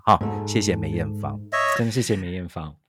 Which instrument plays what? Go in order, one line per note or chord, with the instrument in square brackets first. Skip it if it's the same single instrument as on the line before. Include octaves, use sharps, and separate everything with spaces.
[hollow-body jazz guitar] G#2 A3
[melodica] C#5 D#5 E5